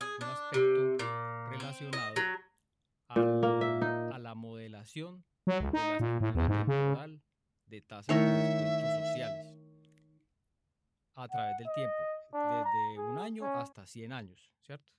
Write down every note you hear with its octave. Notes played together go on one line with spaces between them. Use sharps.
G#4
D4
C3
A#2
C4
D#5
F#3
A#2
A#3
E5
D#4
F#3
C#2
D#4
A#2
A2
E2
G#2
C#3
D#3 A3 E4 A#4 C#5 E5
F#5
D#5
D4
A#5
G#4
C#4